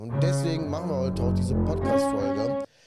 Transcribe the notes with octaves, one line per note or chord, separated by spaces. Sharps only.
C#3
F#2
F#1
F1
C#4
C#4